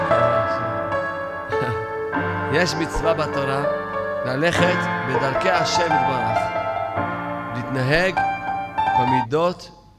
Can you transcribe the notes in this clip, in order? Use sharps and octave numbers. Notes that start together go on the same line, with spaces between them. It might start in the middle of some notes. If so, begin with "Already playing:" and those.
Already playing: G1 F2 E3 C#5 D5
E5
C#5
A4
G1 G2 D3 F3
G4
A#4
A4
C#5
D5
C#5
A1 A2 F3
A#4
E5
F5
A5
G5
A5
G5
E5
F5
E5
F5
A#1 A#2 F3
G5
G5
A5
G5
A5
A#5